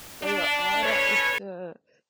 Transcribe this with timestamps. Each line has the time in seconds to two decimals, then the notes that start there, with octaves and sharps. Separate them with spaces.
0.23 D4
0.82 C#4 A4 B4 C#5